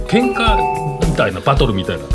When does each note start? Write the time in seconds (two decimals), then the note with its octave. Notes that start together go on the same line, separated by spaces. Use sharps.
0.12 G5
0.23 G4
0.35 G#5
0.46 A5
0.58 F#5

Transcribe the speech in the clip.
喧嘩みたいなバトルみたいな。